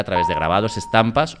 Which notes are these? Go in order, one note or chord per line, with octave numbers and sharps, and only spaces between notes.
A#5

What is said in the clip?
a través de grabados, estampas